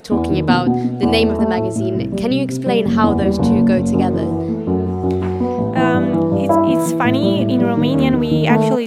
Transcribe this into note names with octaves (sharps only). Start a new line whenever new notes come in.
E2
D#3
B2
B2
B2
E2
A3
A3
A2
A2
C2
G3
C3
C3
G3
F#1
E2
G3
F#1
F#1
F#1
F#2
E3
E3
A3
F#2
F#3
F#2
F#3
B3
A1
E3
G2
E3
G2
E4
E3
E3
A2
G3
A2
G3
D#3
D#2
D#3
D#3
A3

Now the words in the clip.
talking about the name of the magazine. Can you explain how those two go together? Um, it's, it's funny in Romanian we actually